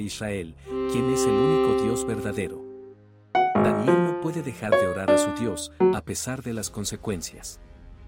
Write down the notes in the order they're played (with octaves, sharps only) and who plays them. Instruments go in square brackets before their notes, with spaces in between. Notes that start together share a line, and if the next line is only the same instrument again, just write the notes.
[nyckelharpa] C4 G4
[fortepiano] F#5
G#1
F3
C#5
D4
F#3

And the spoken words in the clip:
Israel, quien es el único Dios verdadero. Daniel no puede dejar de orar a su Dios, a pesar de las consecuencias.